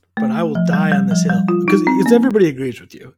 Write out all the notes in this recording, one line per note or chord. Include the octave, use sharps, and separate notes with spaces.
A3
F3
G3
G3
F3
G3
F4
D#4
C4
A#3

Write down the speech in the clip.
But I will die on this hill because it's everybody agrees with you.